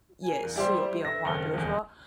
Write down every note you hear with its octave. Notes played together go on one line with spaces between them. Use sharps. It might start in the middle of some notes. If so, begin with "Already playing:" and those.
F#2 A#2 G#5
E2
G3 E4 G4 C5
D2 B4 E5 A#6
F#1 F2 D#3 G7
D#1 E2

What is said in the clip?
也是有变化。比如说